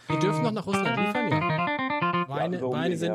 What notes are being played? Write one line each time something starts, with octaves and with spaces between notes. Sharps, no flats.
D#3 D#4
G3 G4
A#3 A#4
G#3 G#4
D4
D#3 D#4
F3 F4
D#3 D#4
F3 F4
D4
C4
D4
F3 F4
F3 F4